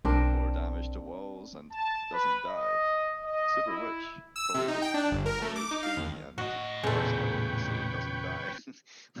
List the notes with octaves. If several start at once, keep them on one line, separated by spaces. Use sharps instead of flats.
B1 C4 D4 A#4
A5
B4
D#5
D#5
E4
E6
C3
D#4
G5
D4
G1
A#4
A3
D6
D#4
F5
D#2
A2 F#4 D#5
E2 A#2 C#3 G#3 A3 B4 C#5 G5